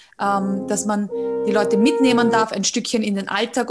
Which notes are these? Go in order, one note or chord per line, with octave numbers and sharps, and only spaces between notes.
F2 C#3 G#3 C4
C2 C3 G3 C4 A#4
C#2 C3 F3 A#3